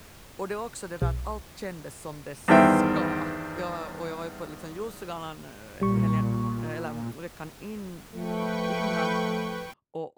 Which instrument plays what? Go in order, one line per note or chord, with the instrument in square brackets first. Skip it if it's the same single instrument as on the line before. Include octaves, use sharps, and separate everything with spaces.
[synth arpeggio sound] B1
[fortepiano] E2 G2 D#3 C5 E5 G5
[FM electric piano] B1 G3 C#6 [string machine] A#2
[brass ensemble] F3 A3 [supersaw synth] B4 G5 C#6